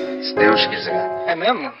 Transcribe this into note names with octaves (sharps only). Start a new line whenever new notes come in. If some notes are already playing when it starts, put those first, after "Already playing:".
Already playing: C4 D#4 F#4 C#5
G#4 C5
F#4 C#5 E5 G#5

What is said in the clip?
se Deus quiser. É mesmo?